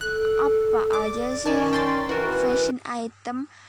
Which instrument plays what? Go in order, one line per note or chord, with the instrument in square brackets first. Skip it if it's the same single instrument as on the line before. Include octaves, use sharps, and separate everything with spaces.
[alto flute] A4 [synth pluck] F#6
[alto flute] D5 [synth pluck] D6
[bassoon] D#3 [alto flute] C#4 [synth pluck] D5 G#5 A5
[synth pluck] G5 C6 A6
[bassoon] E3 [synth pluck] F#4 A#4 [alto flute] B4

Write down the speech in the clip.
apa aja sih fashion item